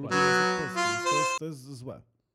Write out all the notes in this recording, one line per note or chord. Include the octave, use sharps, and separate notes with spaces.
F#3 B3
F4
C5